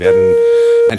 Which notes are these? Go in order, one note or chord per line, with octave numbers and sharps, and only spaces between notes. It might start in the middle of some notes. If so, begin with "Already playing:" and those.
A#4